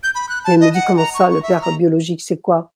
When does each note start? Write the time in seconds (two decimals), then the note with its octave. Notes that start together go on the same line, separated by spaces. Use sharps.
0.03 G6
0.15 B5
0.29 F#6
0.45 A5
0.61 D#5
0.74 F#5
0.97 A#5
1.14 C#6
1.31 C#6
1.43 E5
1.62 A#5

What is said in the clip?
Et elle me dit, comment ça, le père biologique, c'est quoi?